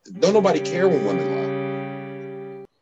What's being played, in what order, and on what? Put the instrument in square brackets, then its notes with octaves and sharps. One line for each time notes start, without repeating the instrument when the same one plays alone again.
[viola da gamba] C#3 G3 G4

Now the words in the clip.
don't nobody care when women lie.